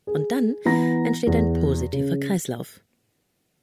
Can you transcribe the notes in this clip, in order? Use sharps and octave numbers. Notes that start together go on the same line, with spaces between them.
G#4
E3 B3 A#5 A#6
E2
C#3